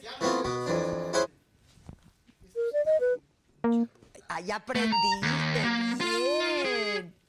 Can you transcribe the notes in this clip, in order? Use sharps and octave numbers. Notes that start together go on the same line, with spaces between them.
E3 A3 B3 C4 F4
B2 B3
F2 E3 D4
C#4 E4 G#4 C5 F#5 G#5
A#4
D5
D#5
B4
A#3
A3
A#5
D#2
A#3
F4
G#4